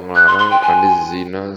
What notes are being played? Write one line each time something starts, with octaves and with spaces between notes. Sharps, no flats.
F#6
C6
C6
G5
G#5